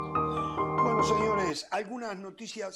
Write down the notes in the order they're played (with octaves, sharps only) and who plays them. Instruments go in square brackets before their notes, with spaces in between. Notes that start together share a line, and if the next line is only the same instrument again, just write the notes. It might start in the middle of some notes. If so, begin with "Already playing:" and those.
Already playing: [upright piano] D#2 D#3 G3 C6 D6
D#2 D#6
D6
D#3 G3 C6
C6
D#2 C6
C6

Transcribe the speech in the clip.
Bueno, señores, algunas noticias.